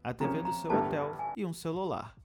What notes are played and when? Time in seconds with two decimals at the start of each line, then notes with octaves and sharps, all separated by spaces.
0.20 C3 F3 A#3 C#4 A#5
0.45 A#5
0.70 A1 G2 D3 G3 B3 A5
1.19 G#5